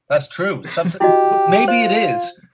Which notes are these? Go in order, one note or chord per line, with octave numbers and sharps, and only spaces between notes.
E4 F#4 G4 D#5
F4 C5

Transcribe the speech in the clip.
That's true. Something, maybe it is.